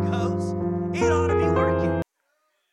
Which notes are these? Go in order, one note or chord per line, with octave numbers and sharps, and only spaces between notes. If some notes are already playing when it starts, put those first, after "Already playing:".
Already playing: G2 F3
F3
F3
F2 A#4
G#4
E3
C5
E3